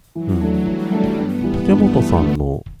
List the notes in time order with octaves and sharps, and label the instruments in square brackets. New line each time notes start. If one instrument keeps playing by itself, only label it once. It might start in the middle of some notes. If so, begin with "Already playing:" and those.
[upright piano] E3 [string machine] F#3
[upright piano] A3 D4 A4
[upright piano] E3 [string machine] G3
[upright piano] A3 D4 A4
[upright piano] G2 [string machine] B3
[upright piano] E3 G3
[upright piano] G2 [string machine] A3
[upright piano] E3 G3
D3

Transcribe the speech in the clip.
うん。竹本さんの